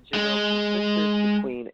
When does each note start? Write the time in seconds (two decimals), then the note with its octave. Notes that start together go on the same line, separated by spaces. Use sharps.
0.14 G#3